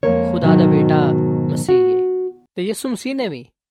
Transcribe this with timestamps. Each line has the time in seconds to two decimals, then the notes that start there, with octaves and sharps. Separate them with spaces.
0.03 F2 G#3 A#3 A#4 C#5
0.42 G#2 B2 D#3 F#3 D#4
1.69 F#4